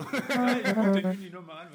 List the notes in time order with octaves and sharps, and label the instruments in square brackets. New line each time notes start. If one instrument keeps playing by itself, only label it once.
[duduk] B3
G3
A3
G3
F#3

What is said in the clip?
Nein, ich guck den Uni nochmal an.